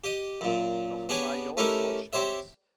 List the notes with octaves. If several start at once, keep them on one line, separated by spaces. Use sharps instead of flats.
G4 D#5
F#2 A#2
B3 D4 G4 G#4 C#5
A3 C#4 D#4 E4 G4 A#4
C4 G4 C5 C#5 E5